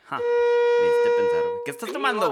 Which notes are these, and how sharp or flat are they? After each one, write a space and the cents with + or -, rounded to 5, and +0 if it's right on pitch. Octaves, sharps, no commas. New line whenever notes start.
A#4 +45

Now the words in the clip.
Ja, me hiciste pensar, güey. ¿Qué estás tomando,